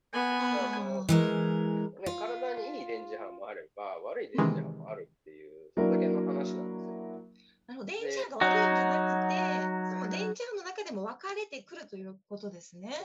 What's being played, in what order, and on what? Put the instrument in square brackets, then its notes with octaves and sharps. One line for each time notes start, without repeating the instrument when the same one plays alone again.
[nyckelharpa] B3 G#5
[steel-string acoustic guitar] E3 G#3 A#4
F4
[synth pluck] C3 D#3 E3 G#3
[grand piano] F#3 A#3 D4 E4 A#4
[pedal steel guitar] F#3 D#4 F#4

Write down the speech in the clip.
だからその、ね、体にいい電磁波もあれば、悪い電磁波もあるっていう、うん、そんだけの話なんですよ。なるほど。電磁波が悪いんじゃなくて、その電磁波の中でも分かれてくるということですね。